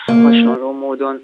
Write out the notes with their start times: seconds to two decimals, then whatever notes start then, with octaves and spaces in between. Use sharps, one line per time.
0.08 A#3